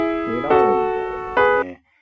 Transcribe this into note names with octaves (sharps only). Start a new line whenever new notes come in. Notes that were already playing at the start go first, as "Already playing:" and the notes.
Already playing: E4 G#4
F#4 A4
G#4 B4